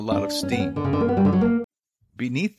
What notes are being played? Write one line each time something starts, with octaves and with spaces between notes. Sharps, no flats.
D4
C#4
B3
C#4
D3
C#3
D3
A#3
B3
G3
D3
F#3
A#3